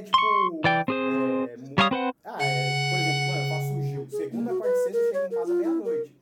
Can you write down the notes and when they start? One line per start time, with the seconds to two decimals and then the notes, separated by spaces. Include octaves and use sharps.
0.14 C6 C#6
0.64 E3 D5 G5
0.88 C4 G#4 C5
1.78 G3 C#5 F5 G#5 D#6
1.91 C4 B4 C5 F#5
2.40 C#3 F#5
4.12 G#4
4.32 A#3
4.49 F#4
4.63 B4
4.93 A#4
5.14 C#5
5.31 A#4
5.46 F4
5.64 E4
5.85 A#4